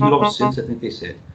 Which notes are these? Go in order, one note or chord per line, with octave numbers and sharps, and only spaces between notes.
G#3
G#3
G#3